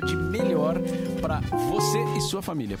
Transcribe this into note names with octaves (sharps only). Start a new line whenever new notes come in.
F2 F#4 F6
F3 G3 C4 B4 C5
C2 F2 A#2
D#4 F4 G5
D3 F#4 G#4 G#5 C6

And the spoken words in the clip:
de melhor para você e sua família.